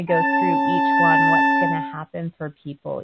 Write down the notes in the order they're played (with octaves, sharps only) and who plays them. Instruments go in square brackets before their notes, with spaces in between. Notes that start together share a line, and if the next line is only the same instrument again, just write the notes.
[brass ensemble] C#4 A5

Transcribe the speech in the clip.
of go through each one, what's going to happen for people,